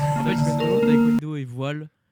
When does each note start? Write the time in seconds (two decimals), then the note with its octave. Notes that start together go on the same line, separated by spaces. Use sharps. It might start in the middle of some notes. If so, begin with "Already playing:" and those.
Already playing: D3
0.16 A#3
0.38 D3
0.60 A#4
0.83 A#3